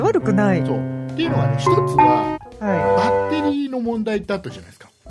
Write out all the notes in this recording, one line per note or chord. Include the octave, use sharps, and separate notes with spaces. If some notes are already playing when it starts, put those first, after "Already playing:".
C3
A#2 C#3
F#4
D#4 A5
G2 D4 B4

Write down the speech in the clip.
悪くない。そうっていうのがね一つははい。はいバッテリーの問題ってあったじゃないですか、